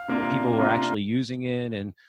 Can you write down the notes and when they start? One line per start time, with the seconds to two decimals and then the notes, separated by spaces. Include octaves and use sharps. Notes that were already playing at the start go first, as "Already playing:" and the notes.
Already playing: F5
0.08 C3 A#3 D4 F4
0.58 C3 A#3 D4 F4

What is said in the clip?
the people who are actually using it and